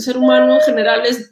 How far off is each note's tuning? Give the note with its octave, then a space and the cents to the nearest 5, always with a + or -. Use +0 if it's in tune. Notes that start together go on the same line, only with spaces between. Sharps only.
D#5 -30